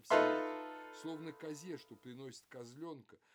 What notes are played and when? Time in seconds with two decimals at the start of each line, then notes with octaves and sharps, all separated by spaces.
0.10 D#4 F4 A4 B4 E5 C6